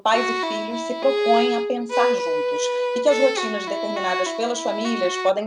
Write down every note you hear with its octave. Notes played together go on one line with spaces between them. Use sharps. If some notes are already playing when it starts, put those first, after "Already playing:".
F#4
E4
E4
G#4
B4
B4
A4
F#4
E4
F#4
E4
E4
F#4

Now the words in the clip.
pais e filhos se propõem a pensar juntos e que as rotinas determinadas pelas famílias podem